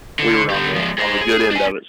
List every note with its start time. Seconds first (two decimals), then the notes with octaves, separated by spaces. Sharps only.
0.19 D3
0.50 D3 G4
0.74 F3 G#3
0.98 G#4 C5
1.22 G#4
1.51 D4 G#5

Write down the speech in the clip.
we were on the on the good end of it.